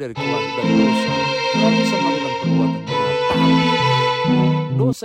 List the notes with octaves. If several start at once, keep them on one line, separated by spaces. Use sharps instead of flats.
C#3 A4 B4
E3 A3 C4 A#4 C5
C#3
E3 A3 C4
C#3
E3 A3 C4
C#3 A4 B4
E3 A3 C4
C3
D#3 F#3 B3
C3